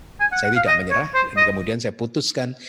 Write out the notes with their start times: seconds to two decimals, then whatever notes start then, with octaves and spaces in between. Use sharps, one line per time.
0.20 G#5
0.32 F#5
0.44 F#5
0.56 F5
0.67 D#5
0.91 C#5
1.14 C5
1.37 D#5